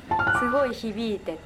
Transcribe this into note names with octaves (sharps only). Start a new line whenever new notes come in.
A5
F6
F#6
D6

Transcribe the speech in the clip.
すごい響いてて。